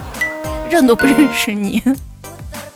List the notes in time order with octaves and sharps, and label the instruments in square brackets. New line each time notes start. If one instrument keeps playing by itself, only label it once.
[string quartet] D#4 [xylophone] B6
[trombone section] D#2 [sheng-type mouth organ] A#4 F5 C6 [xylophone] F#6